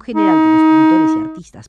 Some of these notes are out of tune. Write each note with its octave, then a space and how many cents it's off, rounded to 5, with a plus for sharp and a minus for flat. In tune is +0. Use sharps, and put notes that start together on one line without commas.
D#4 +25